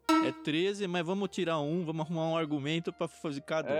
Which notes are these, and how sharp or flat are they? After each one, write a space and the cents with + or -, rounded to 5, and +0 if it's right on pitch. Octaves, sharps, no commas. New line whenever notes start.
D#4 +40 A#5 +0 E6 +0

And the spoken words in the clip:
É 13, mas vamos tirar um, vamos arrumar um argumento pra fazer cada 12.